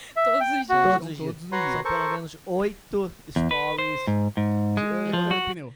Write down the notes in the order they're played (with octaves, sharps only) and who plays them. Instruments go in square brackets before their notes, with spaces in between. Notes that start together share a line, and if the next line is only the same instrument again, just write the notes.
[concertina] E5
G5
F#4
F#4 B4 C#5 A#5 C6
A4 A#4 C5 C#6
[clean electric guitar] E2
B4
C5
G#2
G#2
G#3
F3
F#4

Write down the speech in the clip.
Todos os dias. Todos, os, todos dias. os dias. São pelo menos oito stories. De, eu, Levantando eu, pneu.